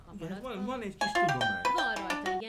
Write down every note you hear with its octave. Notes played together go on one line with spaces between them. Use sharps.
G#5
F4
G4
G5
B4
G5
E3
D4
F#4